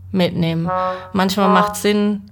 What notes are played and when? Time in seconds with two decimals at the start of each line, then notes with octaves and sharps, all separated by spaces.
0.67 F#3
1.41 G#3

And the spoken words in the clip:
mitnehmen. Manchmal macht es Sinn,